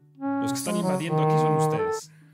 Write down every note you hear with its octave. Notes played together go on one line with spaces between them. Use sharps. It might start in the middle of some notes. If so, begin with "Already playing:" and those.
C#4
G#3
F#3
D#3
A4